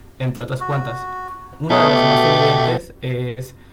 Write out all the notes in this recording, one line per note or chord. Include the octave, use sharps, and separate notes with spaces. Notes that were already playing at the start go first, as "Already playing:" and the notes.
F#4
B2 A3 C#4 D#4 G#4
G4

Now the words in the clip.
entre otras cuantas. Una de las más evidentes es